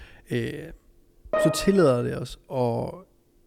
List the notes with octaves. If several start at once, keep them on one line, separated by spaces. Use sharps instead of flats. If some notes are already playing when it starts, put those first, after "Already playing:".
D#5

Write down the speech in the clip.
øh, så tillader det os at